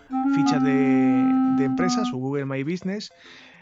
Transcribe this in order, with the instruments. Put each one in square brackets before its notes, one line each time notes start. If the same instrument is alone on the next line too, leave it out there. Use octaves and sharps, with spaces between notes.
[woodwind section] C4
C#4
B3
C4
B3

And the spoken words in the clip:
ficha de, empresa, su Google My Business.